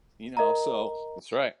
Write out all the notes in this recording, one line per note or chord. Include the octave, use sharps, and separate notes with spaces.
A#4 D#5 A#5